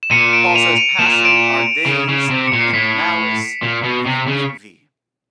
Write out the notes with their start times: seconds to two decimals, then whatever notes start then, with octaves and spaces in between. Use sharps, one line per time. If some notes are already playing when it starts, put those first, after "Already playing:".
0.03 E7
0.11 A#2 C#7 D#7
0.33 D7 E7
0.55 D#7 F7
0.77 D#7 F7
0.99 A#2 E7
1.12 F7
1.25 D7 E7
1.86 C#3
2.09 C#3
2.30 C3
2.47 C#7
2.53 A#2
2.61 C7
2.74 A2 B6
3.62 A#2
3.83 B2
4.06 C3
4.27 C#3